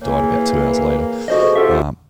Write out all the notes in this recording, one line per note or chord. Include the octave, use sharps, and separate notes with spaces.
E3 A#3 G#4 C#5
B2 F#4 G#4 A4 C5 D#5 C#6
D4 F4 G4 A4 C5 E5 F#5 E6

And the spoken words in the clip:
died about two hours later. Um,